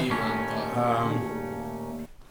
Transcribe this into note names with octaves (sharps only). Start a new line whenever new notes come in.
D#2 A#2 A3 C#4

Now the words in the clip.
Gyémántal. Um.